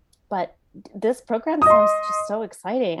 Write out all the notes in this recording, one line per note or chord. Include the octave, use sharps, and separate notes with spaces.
D#5 C6 D#6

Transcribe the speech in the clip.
but this program sounds just so exciting.